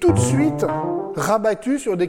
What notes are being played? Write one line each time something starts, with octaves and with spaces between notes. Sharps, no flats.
G2
B2
C3
D3
D#3
F3
G3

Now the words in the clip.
tout de suite rabattu sur des